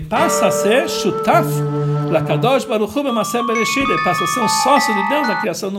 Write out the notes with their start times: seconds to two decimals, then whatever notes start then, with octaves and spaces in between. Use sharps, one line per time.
0.16 G3 A#3 G4 A4
1.33 D3
3.09 D6
3.40 C#6
3.55 C#7
3.69 D#7
3.85 D#6
3.97 A6
4.18 D6
4.42 A5
4.59 G#5
4.76 B6
4.98 A#5
5.24 F#6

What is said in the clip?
passa a ser shutaf, lakadosh baruch hu bereshit, ele passa a ser um sócio de Deus na criação do